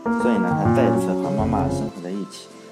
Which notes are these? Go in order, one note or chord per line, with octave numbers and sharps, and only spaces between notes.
A#3
A#3
A#3
D#3
A#2
C#4
F#3
C#4
C#3
F1
C#3
F3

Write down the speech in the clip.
所以呢，他再次和妈妈生活在一起。